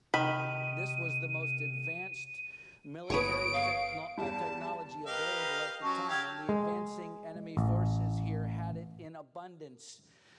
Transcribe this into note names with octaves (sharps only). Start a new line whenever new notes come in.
C3 D#3 B5 D#7
G1 B4 C#5 C#6 D#6 D7
F5
E2 G3 A5
G4 A#4 B4 D#5 F5
F#3 C#4 A5 C#6
G4 F5 A5 E6 G#6
G#3
A1